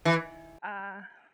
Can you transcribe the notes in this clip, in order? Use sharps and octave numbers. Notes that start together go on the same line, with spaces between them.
E3